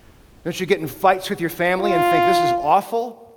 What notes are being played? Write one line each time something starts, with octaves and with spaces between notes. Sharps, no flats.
F4